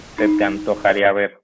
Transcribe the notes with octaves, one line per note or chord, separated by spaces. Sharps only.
D#4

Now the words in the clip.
se te antojaría ver.